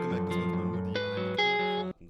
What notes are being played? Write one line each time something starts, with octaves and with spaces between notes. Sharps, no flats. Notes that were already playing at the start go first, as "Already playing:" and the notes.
Already playing: F3 A4
F#2
F3
F#2
F#2
G#2 B4
F#3
F#3 G#4
F#3